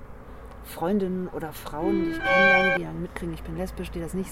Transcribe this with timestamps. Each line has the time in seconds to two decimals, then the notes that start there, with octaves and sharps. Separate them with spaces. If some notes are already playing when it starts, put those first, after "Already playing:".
1.81 E4
2.22 C#5 G5